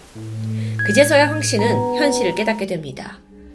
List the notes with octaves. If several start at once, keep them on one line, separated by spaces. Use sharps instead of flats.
A2
G#6
B3 A#5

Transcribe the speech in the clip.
그제서야 황 씨는 현실을 깨닫게 됩니다.